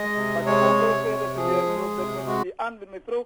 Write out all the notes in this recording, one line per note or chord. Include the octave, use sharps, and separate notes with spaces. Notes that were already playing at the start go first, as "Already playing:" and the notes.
Already playing: G#3 D#5
C3
G#3 C#5
C3
C3
F3 G#4
G#3
C3
G#3 F#4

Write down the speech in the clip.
wat nou ook wil verder studeer toe ek dit met die aan met my vrou